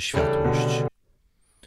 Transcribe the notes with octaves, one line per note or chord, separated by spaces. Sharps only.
A2 C#3 E3 G3 D4 A4
B2 D3